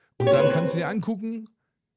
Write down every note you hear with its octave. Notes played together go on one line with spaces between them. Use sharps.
G4
C#5
C5
B4
C4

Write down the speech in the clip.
Und dann kannst du dir angucken,